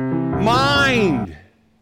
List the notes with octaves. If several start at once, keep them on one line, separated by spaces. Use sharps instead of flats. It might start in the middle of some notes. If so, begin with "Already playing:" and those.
Already playing: C3
E3
C2
A#2
C2
G3